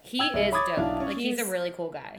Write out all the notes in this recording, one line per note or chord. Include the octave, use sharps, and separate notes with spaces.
G5 E6 G#6
C2 G#4
C#5 B5 D6 D#6 G#6 A6
B1 D4 E4 F5
C#4 C#5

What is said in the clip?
he is dope. Like he's, a really cool guy.